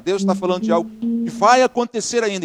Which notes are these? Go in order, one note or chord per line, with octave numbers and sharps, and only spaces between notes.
G3
A3
A#3